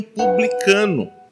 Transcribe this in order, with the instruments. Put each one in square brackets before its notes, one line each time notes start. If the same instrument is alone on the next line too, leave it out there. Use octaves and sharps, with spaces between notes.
[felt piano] B4 F#5